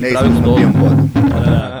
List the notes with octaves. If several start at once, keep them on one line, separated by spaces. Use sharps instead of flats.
G1 D#2 A#3
C#3 G3 C4 D4
G#2 D3 C4 C#4
A2 C#4 D4
E1 A#1
B1 F2 D#3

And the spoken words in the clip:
pravilnu Neiskusno dozu. pijem vodu. Da, da, da.